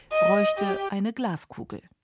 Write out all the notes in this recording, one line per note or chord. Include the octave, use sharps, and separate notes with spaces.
D#5
G4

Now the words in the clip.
bräuchte eine Glaskugel.